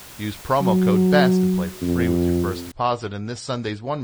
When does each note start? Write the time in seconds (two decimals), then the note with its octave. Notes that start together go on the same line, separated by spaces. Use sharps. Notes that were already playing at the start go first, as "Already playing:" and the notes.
0.61 F#3
1.81 F2